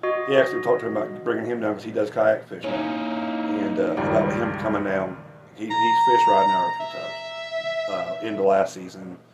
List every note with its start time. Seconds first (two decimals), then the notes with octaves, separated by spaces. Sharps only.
0.03 F#4 D#5
2.64 A#3 C#4 D#4 E4
3.97 C#2 G2 D#3 G3
5.71 A#5
6.80 E5